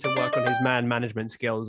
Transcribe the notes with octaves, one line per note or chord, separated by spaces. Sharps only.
D5
D4
D#5
G5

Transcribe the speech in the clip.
to work on his man management skills.